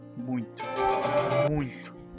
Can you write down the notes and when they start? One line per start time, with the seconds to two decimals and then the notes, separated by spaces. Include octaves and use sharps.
0.60 C4 A4
0.76 G4 A4 F5 G5
0.89 G#3 B4 C#5
1.02 B2 D3 C#4 D4
1.17 C3 F3
1.30 E4 G#4 D5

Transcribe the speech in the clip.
Muito. Muito.